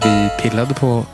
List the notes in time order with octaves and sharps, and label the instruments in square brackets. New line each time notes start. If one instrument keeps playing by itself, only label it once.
[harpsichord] A4 D#5 F5 B5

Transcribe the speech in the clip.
vi pillade på